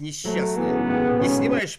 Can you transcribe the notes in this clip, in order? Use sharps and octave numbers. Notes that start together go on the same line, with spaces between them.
F#3 A3
E3 B3
C#3
G#2
A2
C#3
B2
G#2 C#4